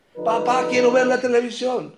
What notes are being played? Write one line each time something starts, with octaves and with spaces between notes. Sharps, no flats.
D3 F3 D#4 B4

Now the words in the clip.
Papá, quiero ver la televisión.